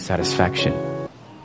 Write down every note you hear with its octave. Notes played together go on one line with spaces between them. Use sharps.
C#2 F#4
C#3 E3 C#5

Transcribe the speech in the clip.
satisfaction?